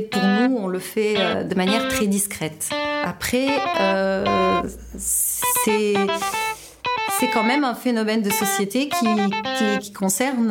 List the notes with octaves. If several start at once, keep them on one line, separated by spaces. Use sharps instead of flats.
B3
A3
C4
D4
A4
G4
F4
E4
F4
B4
B4
A4
G4
E4
G4
A4
B4
A4
G4
A4
A4
G4
F4
F4
G4
A4
C4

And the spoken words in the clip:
pour nous, on le fait de manière très discrète. Après, c'est c'est quand même un phénomène de société qui, qui, concerne